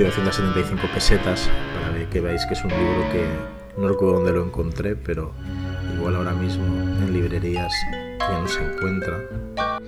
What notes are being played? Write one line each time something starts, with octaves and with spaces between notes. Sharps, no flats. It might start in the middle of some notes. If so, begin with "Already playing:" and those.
D3
C#3 F4
F5 F#5
D3 A3 D#4 C#5 A#5 B5
G#3 E4 A#4
B4
F#2 C#4 F#6
G#5 F7
A6 B6 C7
D#5 F5 C6 C#6 E6 G#6
F#6 C#7
F6 C#7
D#5 G5 C#6 D6 F#6 G6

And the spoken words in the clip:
de 275 pesetas para que veáis que es un libro que no recuerdo dónde lo encontré, pero igual ahora mismo en librerías ya no se encuentra.